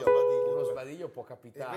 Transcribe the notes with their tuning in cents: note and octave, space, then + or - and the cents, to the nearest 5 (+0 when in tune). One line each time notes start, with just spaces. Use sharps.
G#4 +0 B4 +0